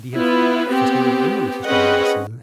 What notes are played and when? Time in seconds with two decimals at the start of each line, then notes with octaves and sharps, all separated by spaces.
0.14 B3 E4 F4 B4
0.67 B3 C4 G4
1.63 C4 C#4 G#4 B4 D#5 F#5